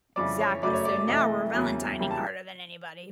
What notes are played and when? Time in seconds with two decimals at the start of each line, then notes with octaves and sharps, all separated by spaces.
0.16 F2 C#3 E3 D5
0.40 C#5
0.62 F#2 C#3 F#3 A3 D5
0.74 C#5
0.85 D5
0.97 D5
1.08 C3 E3 A3 D#5
1.53 E2 C#3 F#3 A#3
1.99 C#3 E3 G3 A#3
2.11 A5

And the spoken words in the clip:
Exactly. So now we're Valentining harder than anybody.